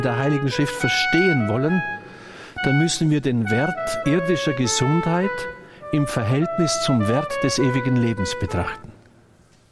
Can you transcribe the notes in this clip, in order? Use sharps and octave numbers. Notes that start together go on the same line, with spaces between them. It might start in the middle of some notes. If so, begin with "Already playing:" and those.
Already playing: G#4
B4
F#5
E5
G#5
F#5
F#5
E5
C#5
A4
B4
D5
E5
D5
C#5
B4
B4
A4